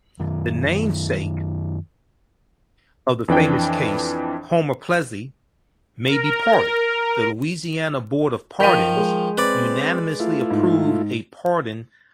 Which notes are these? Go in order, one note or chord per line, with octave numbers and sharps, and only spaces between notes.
F#2 D#3
F2 E3 D4 G5
A#4
D#3 F3 G6 B6 D#7
G#3
C4 B4 D5
A3 E4 F4
G#2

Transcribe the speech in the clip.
the namesake of the famous case, Homer Plessy, may be pardoned. The Louisiana Board of Pardons unanimously approved a pardon